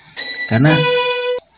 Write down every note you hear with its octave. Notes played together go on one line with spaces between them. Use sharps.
B6
B4